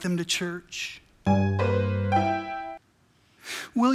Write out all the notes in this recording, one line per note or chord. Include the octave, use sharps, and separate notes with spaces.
G2 G#5
A#3 B4 C5
E4 G5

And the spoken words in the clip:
them to church? Will